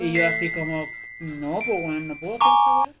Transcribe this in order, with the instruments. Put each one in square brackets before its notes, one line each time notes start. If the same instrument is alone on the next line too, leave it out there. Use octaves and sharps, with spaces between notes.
[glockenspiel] B6 C7
D7
G#5 A#5 C#6 D6